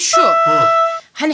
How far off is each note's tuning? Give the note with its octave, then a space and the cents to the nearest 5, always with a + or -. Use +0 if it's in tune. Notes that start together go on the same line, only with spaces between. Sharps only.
E5 +5